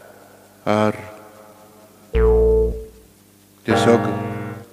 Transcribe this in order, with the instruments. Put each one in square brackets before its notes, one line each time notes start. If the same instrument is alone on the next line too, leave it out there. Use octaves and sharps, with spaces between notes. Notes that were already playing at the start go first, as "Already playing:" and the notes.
[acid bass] A#1 [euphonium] A4
[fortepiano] B1 G#2 A#3 D5 F5 G5